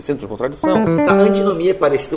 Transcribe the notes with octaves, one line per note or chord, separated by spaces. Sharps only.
D#4
A3
E3
D4
G3